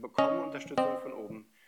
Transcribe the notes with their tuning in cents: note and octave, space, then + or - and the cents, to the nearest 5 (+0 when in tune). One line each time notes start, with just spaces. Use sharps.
C#4 +0 D#5 +0
C4 -15 D#5 -30